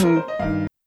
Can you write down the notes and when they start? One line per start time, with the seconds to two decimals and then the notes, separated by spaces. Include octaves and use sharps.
0.04 A#4
0.16 C5
0.28 D#5
0.39 G2 D#3 F5